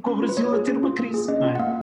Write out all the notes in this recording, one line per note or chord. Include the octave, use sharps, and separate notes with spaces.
C#4 B5
F4
B4
A#3 C#5
G#4
C#4
F4
A#3
G#4
C#4 D#5
F4
F#5
A#3 F5